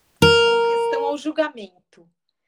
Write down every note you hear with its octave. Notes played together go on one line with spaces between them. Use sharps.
A#4